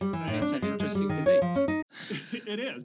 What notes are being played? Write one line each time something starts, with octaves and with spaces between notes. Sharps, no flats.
G3
E3
A2
D4
G#3
G#3
G3
D#3
C#5
F3
C#4
D#4